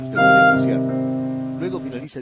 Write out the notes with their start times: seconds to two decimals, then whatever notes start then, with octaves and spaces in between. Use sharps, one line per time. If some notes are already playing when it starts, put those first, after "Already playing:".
Already playing: C3
0.17 D#3 G3 C4 F5
0.53 C3
0.89 C4